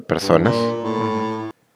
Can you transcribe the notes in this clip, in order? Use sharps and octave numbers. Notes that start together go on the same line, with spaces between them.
G2
A#2
A2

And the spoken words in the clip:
personas